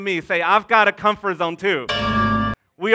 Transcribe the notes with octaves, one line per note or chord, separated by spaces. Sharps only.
G#1 D2 C3 A#3 C#5 D5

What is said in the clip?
me. Say, I've got a comfort zone too. We